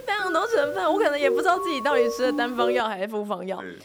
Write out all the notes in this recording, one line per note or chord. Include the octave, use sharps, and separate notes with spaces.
G4 F#6
B4 D5
D#4
F#4 A#4
G4 C#6
A#4 D5
D4
F#4 B4 D5